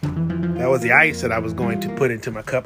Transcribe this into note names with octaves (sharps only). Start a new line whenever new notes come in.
F2 D3
E3
E3 F3
F3
F4
A#3
F2
E3
G3 F4
A#3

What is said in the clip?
that was the ice that I was going to put into my cup.